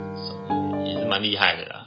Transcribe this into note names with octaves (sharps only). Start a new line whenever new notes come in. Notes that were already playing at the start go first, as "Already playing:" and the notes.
Already playing: G2 D#3
G2 D3 G#5
D5
D5